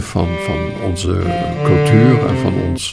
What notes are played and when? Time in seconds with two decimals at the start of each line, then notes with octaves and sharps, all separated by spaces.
0.18 G3
1.22 F3
1.57 D3
2.26 C3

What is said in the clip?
van, van onze cultuur en van ons